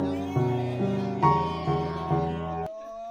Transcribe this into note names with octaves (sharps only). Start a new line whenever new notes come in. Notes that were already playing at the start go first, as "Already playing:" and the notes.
Already playing: F#2 G3
B2
G3
E2 A#5 C#6
E2
E2